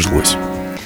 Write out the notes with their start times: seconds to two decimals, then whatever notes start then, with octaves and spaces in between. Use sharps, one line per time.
0.04 G#2
0.20 F#3 C#4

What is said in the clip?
жилось.